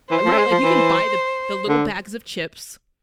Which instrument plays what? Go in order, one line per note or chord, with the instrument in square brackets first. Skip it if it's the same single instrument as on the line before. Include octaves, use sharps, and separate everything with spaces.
[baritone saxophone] E3 [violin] C5
[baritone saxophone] F3
A3
G#3
F3
E3
D3